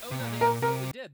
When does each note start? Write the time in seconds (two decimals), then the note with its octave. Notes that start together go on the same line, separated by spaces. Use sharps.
0.11 C3
0.20 A#2
0.41 A#4
0.62 C3 A#4